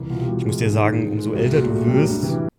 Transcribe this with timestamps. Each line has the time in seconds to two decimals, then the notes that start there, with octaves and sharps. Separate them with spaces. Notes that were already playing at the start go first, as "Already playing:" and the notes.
Already playing: C2 E3
0.09 B2 F4
0.21 G4
0.27 C2 F#4
0.45 G#3
0.63 G#2
0.81 D#3
0.99 G#2
1.17 G#3
1.34 C2 F#4
1.52 A#2 F#4
1.70 A3 F#4
1.87 F#3 G4
2.06 G2 F#4
2.23 E3 G4